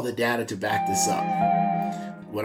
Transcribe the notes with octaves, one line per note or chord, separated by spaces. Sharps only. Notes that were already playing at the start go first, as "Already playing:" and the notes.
F3 G#3 D#4 G5
F5